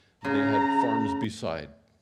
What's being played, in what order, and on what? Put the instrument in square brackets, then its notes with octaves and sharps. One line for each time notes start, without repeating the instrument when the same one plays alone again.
[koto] C#3 [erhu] A#5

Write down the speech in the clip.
they had farms beside.